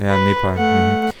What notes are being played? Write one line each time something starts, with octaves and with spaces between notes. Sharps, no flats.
B4
A3 F#5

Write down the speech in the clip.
Ja, Nepal. Mhm.